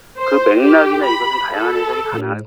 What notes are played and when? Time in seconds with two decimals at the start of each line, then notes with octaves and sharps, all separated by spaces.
0.18 C5
0.58 G4
1.05 B5
1.53 A4